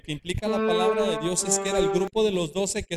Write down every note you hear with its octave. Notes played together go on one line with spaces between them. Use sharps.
A3
G3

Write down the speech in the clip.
que implica la palabra de Dios es que era el grupo de los doce que